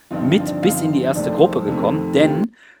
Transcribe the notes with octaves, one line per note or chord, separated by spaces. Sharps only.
G1 G2 F3 C4 D#4 F4
F4
D5
G1 G2 F3 C4 D#4 F5
F2 C3 D#3 A3 C4 D5
C5
A4
F2 C3 D#3 A3 C4
C3 D#3 A3 C4 G4
F4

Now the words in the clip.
mit bis in die erste Gruppe gekommen. Denn